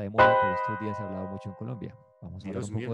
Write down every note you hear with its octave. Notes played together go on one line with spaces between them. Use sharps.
C5 D#5 G5 B5 F#6